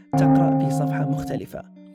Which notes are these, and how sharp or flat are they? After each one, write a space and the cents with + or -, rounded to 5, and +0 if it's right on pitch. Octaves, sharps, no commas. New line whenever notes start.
D3 +40 C4 +35 F5 +45